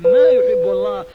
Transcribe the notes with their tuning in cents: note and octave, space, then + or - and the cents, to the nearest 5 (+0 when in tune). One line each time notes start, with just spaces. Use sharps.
B4 +30